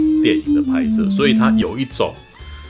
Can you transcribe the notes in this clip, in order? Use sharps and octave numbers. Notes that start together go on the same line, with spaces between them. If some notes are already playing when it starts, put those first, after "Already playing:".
Already playing: D#4
D4
C4
A3
G3
A3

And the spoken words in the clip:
电影的拍摄，所以他有一种